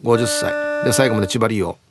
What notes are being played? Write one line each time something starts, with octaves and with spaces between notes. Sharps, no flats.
D4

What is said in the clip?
50歳。で、最後まで千葉りを。